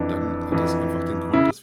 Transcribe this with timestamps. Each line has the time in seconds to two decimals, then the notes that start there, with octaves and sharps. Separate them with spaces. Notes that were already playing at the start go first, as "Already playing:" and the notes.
Already playing: F2 E3 D4
0.52 F2 E3
1.33 C#3 E4